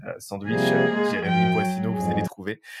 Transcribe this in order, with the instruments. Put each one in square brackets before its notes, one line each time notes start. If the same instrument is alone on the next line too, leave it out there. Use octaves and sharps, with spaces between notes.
[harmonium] C3 F3 G3 [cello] A#3 G#4
[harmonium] G#3
[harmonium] F#2 [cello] F3 G5
[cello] F#3
[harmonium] F2 G#2 G#4